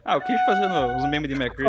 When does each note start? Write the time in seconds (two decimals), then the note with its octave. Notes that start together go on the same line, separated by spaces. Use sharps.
0.23 F#5